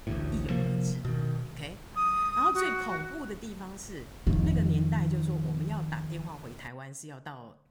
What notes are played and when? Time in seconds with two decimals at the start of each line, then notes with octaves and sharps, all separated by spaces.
0.07 A1 D2 A2
0.49 C3 F3 A#3
1.05 B2 D#3
1.96 D#6
2.54 F#4
4.27 F2 D#3